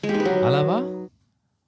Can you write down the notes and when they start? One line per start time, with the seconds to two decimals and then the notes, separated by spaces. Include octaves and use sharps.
0.03 G#3
0.09 G4
0.14 D#4
0.20 B4
0.25 F#3